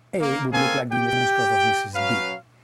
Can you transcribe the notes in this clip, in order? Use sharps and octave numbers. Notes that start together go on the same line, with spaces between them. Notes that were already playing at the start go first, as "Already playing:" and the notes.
A#3
A#3 C4 G#4 A4 F5 G#5
G4 G5
F#3 C#4 B4 F5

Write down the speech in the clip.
A would look like the indifference curve of Mrs. B.